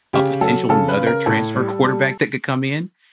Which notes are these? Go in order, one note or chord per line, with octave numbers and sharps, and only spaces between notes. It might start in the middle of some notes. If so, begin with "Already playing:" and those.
C#3 G4
F#3 A4
C#3 A4
B4
C#3
A#4
A2 A4
G3
G3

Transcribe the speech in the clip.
a potential another transfer quarterback that could come in